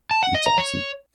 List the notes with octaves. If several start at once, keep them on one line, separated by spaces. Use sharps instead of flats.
A5
F#5
D#5
A#5
C#5